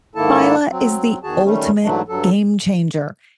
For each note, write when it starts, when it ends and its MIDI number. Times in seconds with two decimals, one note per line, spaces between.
0.15 0.55 44
0.15 0.55 51
0.15 0.55 58
0.15 0.55 64
0.15 0.55 69
0.15 0.55 81
0.70 1.19 54
0.70 1.19 60
1.23 1.42 40
1.23 1.42 51
1.23 1.42 66
1.23 1.42 68
1.23 1.42 81
1.43 1.71 51
1.43 1.71 55
1.43 1.71 57
1.43 1.71 61
1.83 2.02 44
1.83 2.02 52
1.83 2.02 54
1.83 2.02 57
1.83 2.02 62
2.08 2.30 43
2.08 2.30 54
2.08 2.30 69